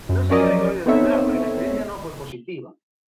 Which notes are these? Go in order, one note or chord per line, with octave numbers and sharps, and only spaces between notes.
F#2
F3 F#3 C#4 A#4 D5 D#5
B3 C4 D#4 A4 C#5 E5